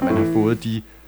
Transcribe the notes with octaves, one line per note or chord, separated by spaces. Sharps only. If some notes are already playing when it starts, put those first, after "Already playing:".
C4
A2
E3